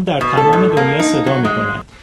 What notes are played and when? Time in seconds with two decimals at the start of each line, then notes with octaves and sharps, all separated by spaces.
0.21 B2
0.37 A4
0.53 G#2
0.77 A#3
0.99 D#4
1.27 F#3
1.45 G#3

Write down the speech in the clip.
در تمام دنیا صدا می کند